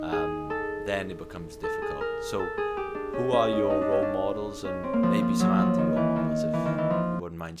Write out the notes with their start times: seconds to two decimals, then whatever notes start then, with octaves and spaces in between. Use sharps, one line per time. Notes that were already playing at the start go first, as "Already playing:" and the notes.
Already playing: D#4
0.12 G#4
0.50 A4
1.63 A4
1.82 G#4
2.01 A#4
2.39 A4
2.58 G#4
2.77 G4
2.95 D4
3.13 C#4
3.33 C#4
3.52 D#4
3.70 D#4
3.81 D4
3.92 C#4
4.02 D4
4.65 C#4
4.84 C4
4.93 A#3
5.03 F3
5.21 F3
5.40 F#3
5.58 F3
5.78 D#3
5.96 E3
6.16 D#3
6.53 E3
6.65 D#3
6.78 E3
6.90 F3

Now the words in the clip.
um, then it becomes difficult. So, who are your role models and maybe some anti role models if you wouldn't mind